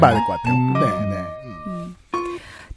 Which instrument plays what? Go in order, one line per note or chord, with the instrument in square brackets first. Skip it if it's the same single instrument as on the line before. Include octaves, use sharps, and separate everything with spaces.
[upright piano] G#5 A#5
[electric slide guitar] A5
[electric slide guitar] D#5 [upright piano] D6
[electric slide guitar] F4 [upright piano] C#6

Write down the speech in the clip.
봐야 될것 같아요. 음. 네, 네. 음. 음.